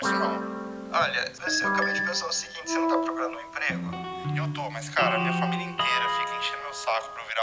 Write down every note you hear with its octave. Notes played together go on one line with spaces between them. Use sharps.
G3 A3 C4
D#4 G#6
G3
A6
E4
F2
F#4
F#4
D3
F3 F#4 G4
G#4 D#5 F5 B5 D#6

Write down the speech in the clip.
isso não. Olha, eu acabei de pensar o seguinte, você não tá procurando um emprego? Eu tô, mas cara, minha família inteira fica enchendo meu saco pra eu virar